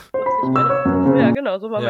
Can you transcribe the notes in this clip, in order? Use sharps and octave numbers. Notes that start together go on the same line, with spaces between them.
C5
B5
C3
E6
C#5
F#2
C#3
A#2